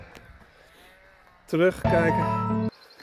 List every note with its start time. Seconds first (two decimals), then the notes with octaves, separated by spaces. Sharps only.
1.84 A2 D3 F#3 E5 A5
2.09 A#5
2.20 B5 E6
2.50 A3